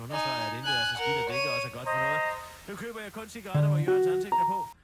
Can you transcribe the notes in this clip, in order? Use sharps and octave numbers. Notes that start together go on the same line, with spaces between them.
D#4 G#5
G#5 F#6
A#4 F#5
C#5 D#7
C5 D#5 A#5
D3
F#4
A#5